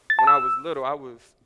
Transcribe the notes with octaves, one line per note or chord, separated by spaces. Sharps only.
A6
A5
E6